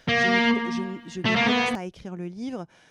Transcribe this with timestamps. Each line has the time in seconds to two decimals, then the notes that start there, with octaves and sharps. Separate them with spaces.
0.08 A#3
1.25 A3
1.36 A#3
1.46 B3